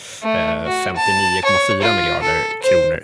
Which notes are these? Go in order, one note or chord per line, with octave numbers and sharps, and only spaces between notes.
A3
F#4
A5
C#5
F4
A4
C5